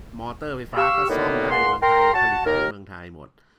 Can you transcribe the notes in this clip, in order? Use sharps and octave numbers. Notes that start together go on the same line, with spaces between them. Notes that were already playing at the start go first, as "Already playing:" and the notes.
G4 F5 C#6 E6
A2 D3 D#3 F#3 A#3 B3
C#2 A#3 G#4 F#5 C6
A#4 G5 A#5 C6
F#4 A5
D#2 A#4